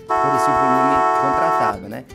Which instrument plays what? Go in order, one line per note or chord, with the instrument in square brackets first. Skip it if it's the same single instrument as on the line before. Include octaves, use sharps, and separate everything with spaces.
[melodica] E4 F#4 A4